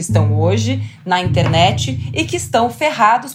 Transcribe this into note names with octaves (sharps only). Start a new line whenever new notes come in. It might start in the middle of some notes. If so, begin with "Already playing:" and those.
G#2 A3
F1 F#2 A#2 D3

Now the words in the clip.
estão hoje na internet e que estão ferrados